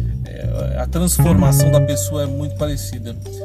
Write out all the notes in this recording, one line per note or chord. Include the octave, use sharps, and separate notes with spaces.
C#3
E3
F#2
F3
C#3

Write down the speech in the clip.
é, a transformação da pessoa é muito parecida.